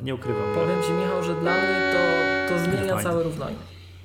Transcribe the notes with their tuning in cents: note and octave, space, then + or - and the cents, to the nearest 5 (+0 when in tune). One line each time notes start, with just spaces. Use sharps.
G#4 +25 B4 +0
C#4 +40 F#4 +25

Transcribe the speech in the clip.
Nie ukrywam, że... Powiem Ci Michał, że dla mnie to, to zmienia całe równanie.